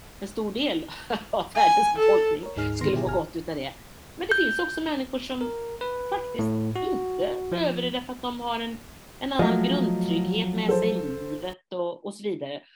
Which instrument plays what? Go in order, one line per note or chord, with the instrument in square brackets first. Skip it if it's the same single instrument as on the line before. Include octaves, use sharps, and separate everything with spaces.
[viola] G#5
A4
[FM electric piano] A#4 C#5
D2 G#2 D#4 G#4 F6 C7
D3 D#3 B3 C6 A#6
B2 E4 G4 G#4
G1 G#5 F6
[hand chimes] G6
[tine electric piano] A#4
B4
A2
F#4
F3
[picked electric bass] F3 F#3 [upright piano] A3 D#5
[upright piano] A4 C5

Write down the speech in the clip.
en stor del av världens befolkning skulle må gott av det. Men det finns också människor som faktiskt inte behöver det därför att de har en, en annan grundtrygghet med sig i livet och, och så vidare.